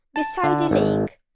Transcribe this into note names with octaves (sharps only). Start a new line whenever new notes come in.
A5
D3
G#1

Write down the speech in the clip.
beside a lake